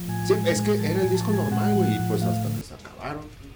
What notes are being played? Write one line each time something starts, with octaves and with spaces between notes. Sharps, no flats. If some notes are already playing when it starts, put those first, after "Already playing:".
Already playing: F3
A2 G#5
G#3
A2
F3 A5
G#5
A2
A5
G#3 A5
G#5
A2 F#5
F3
A2
A3 F5
D3